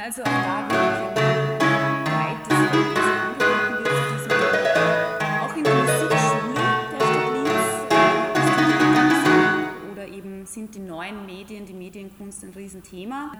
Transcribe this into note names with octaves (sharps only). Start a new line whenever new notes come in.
B2 G#3 C#4
A2 F#3 A3
C#3 F#3 A3
C#3 G#3 C#4 E4
D#3 A3
C#3 G#3 D#4 F#4
E4 G#4
A2 G#3 F#4 A4
A2 G#3 G#4 B4
C#3 G#3 G#4 B4
A2 F#3 A3 G#4 B4
A4 C#5
B4 D#5
C#5 E5
A2 E3 A3 B4 D#5
D#3 G#3
C#3 F#3 A3 A4 C#5
B4 D#5
D#3 A3 A4 C#5
B2 A3
D#3 A3 F#4 A4
A2 F#3 A3
D#3 F#3 A3 E4 G#4
C#3 G#3 D#4 F#4
C#4 E4
B3 D#4
E4 G#4
C#3 G#3 D#4 F#4
B3 D#4
C#4 E4
A2 E3 G#3 D#4 F#4